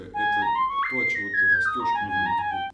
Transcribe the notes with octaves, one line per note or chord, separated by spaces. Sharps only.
G#5
A#5
C6
C#6
C7
C7
A#6
G#6
G6
D#6
A#5
G#5
G#5
A#5
G#5
G5